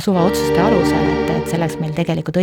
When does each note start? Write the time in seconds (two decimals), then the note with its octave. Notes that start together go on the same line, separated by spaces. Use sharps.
0.11 D2 D3 D4 G4 A#4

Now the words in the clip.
suvaotsuste alusel, et, et selleks meil tegelikult